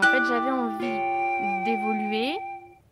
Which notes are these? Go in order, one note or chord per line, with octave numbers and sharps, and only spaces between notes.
E4 G4 D5 F#6
F4 C#5 G5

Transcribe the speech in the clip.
En fait, j'avais envie d'évoluer,